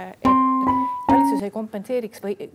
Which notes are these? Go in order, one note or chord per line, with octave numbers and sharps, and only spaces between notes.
C4 C6
B5
C#4 A#5